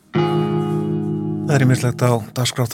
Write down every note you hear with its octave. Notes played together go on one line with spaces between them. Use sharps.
G#2 B2 D#3 F4 G#4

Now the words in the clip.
Það er ímislegt á dagskrátt